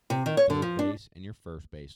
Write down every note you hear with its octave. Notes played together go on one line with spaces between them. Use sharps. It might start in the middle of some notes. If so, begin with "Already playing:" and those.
C3
D#3
C#5
D3
F3
D4